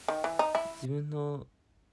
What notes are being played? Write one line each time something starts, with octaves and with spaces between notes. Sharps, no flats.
D#3
E3
D#4
E4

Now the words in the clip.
自分の